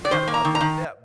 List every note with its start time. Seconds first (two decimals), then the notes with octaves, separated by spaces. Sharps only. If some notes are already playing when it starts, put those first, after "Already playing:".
0.05 D5
0.11 D#3 C5
0.28 A#3
0.34 A#5
0.45 D#3
0.55 A#5
0.61 D#3